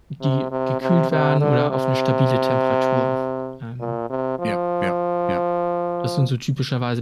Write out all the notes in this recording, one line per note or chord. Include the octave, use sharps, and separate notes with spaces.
C3
C3
C3
C3
D3
C3
A#2
C3
F3